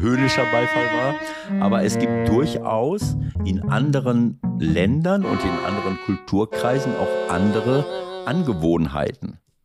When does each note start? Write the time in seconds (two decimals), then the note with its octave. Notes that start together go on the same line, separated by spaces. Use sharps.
0.17 D#4
1.45 G3
1.90 A#2
3.01 D1 A1 D3 B3
3.35 F2 G#3
3.63 C#3 G#3
4.43 B2 F3 F#3 A#3
4.67 F2 E3 G3
5.23 C3 C4 F4 F#4
6.53 F#3 A3 C5